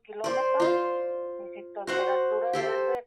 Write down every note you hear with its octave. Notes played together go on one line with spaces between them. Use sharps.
C5 D5
F4 C5
F#4 C5 F#5
G4 A4 C5